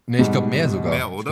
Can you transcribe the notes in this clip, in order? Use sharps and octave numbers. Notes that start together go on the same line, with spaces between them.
G#2 B2 G3